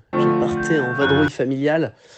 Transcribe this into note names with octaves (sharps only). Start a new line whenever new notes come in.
D3 F3 A3 C4 F4
G6
F#2 C#3 F3 F#6